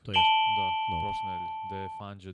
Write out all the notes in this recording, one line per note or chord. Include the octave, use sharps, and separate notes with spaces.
A5 D7 E7 F#7 G7